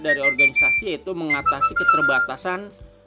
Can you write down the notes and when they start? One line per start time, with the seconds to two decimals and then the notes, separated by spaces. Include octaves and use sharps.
0.08 A#6
0.23 C7
0.39 D7
0.56 D7
1.30 C7
1.46 E6
1.61 E6
1.76 F6
1.88 E6
2.00 F6